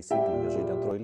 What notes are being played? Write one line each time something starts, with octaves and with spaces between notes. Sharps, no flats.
G3 E5 G5
A#2
G3